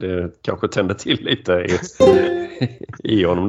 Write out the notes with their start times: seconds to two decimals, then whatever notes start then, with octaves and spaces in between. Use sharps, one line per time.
2.00 C5
2.06 G4
2.13 F4